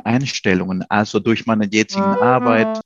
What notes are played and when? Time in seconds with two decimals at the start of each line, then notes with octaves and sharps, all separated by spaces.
1.92 G3
2.15 B4
2.39 B3
2.55 A3